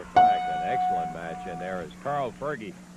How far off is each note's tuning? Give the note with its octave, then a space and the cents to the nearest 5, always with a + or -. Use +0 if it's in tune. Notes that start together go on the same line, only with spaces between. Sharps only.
F#5 -20